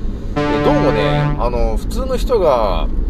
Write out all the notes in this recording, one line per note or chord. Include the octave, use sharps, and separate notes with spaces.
D3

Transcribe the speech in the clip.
えーどうもね、あの、普通の人が、